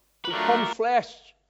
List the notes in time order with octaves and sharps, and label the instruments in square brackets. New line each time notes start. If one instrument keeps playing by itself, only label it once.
[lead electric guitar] B4
[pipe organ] F#3 A3 D4 F4 [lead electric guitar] A#4